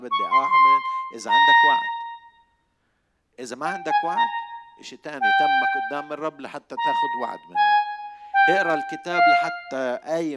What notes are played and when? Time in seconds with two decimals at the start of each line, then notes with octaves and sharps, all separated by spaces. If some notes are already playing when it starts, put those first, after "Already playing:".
0.11 C#6
0.31 C6
0.51 C6
1.29 A#5
3.64 G5
3.89 G#5
4.16 A#5
5.21 G5
6.77 A#5
7.55 G#5
8.34 G5
9.12 F5